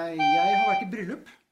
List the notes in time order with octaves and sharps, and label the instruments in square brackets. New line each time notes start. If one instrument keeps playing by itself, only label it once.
[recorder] G5